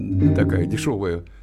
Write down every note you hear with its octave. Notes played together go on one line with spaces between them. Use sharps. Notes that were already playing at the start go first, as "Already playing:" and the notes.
F#2
D#3
D#3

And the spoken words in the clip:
такая дешевая,